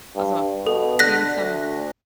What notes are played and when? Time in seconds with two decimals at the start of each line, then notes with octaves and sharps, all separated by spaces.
0.16 G2
0.67 B2 A4
0.99 D3 F#6 A#6 B6
1.36 D2